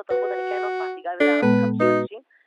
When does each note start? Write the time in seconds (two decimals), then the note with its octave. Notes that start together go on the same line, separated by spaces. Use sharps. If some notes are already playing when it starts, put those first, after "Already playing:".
0.10 F#4 B4
1.20 D4 A4
1.42 A#2 G#3 B3 B4
1.80 D#4 F#4 B4